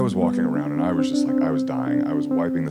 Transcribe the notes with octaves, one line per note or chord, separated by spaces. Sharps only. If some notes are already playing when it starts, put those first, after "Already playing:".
Already playing: G3
B3
B3
B3
C4
D4
D4
C4
C4
C4
D4
C4
C4
D4
C4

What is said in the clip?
was walking around and I was just like, I was dying. I was wiping the